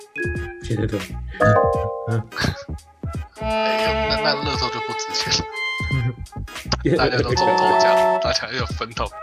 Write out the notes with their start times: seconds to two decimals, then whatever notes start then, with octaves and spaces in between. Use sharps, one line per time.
0.16 F4 G#6 D#7
1.40 B4 D#5 F5 D#6 G#6 A6
1.55 A#4 C5 D5 F5 G5 C6
3.40 A3
4.37 A4
5.54 C6
7.36 F#3 A5
7.72 E5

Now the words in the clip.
乐透，现在都哎，有那那乐透就不值钱了，大家都中头奖，大家又分头